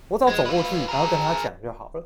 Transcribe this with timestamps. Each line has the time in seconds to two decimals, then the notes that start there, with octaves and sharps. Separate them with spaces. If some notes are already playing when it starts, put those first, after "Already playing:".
0.27 G#3
0.46 F4 B4
0.88 G#4 A#4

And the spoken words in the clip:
我只要走过去，然后跟他讲就好了。